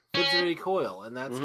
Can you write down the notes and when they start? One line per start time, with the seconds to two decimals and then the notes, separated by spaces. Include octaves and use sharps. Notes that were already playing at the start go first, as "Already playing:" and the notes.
0.15 C#4